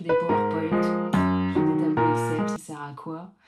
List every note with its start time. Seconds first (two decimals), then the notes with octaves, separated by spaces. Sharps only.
0.09 B4
0.29 G#2 A#4
0.71 F3 G#3
1.14 F#2
1.55 D#3 F#3
1.97 A#2 A#4
2.38 G#3